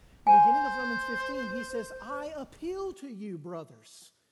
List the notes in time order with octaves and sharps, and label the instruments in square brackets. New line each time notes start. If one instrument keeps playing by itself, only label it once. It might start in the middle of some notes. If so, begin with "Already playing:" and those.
[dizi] C5 [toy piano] G#5